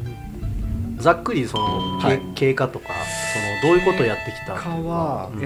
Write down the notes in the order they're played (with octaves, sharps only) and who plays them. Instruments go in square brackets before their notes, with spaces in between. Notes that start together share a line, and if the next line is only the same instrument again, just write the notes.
[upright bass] G#3
G#1 B2
F#1 D2
F#2 A#3
[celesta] B5 G7
[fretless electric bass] F#2 C3
[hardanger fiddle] E5 A5